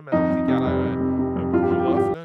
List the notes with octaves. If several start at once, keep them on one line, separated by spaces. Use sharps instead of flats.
F2 D#4
F2
C3
F1
F1
F2
C3
F2
G2 F4
G4
F3 F4
G4
G#1 F4
G4